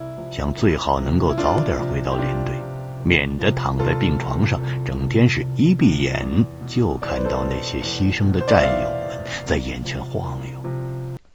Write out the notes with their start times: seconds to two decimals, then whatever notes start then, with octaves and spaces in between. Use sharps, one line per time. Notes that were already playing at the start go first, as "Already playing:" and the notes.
Already playing: C2 E4
0.17 C3 F3
0.57 C2
0.97 C3 F3
1.29 E4
1.37 C2 D4 F4
1.79 C3 F3
2.12 G4
2.18 C2 D4 F4
2.59 C3 F3
2.99 C2
3.39 C3 F3
3.79 C2 F4 A4
4.20 C3 F3
4.60 C2
5.00 C3 F3
5.41 C2
5.81 C3 F3
6.21 E2
6.61 B2
7.02 E2 D5
7.09 C5
7.17 B4
7.25 A4 C5
7.42 B2
7.82 E2
8.22 B2
8.41 C5
8.48 D5
8.55 E5
8.62 E2 D5 F5
9.04 B2
9.44 C2
9.84 C3 F3
10.24 C2
10.64 C3 F3